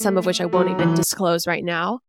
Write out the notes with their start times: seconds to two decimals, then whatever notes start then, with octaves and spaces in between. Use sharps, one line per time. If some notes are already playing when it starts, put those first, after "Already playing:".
Already playing: A3
0.53 F#3
0.79 E3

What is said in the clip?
some of which I won't even disclose right now.